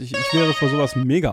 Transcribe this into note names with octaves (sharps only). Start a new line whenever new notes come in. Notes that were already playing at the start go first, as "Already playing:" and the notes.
C#5
C#6
A#5
D#5